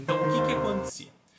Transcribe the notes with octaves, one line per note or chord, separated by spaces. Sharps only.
D#3 C5
D#3
D#2
C3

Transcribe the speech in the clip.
Então, o que, que acontecia?